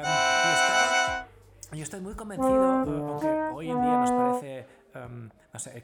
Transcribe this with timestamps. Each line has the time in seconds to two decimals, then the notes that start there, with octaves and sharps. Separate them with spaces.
0.04 C4 E4 F#5
2.39 C4
2.85 D3
3.21 D#4
3.67 B3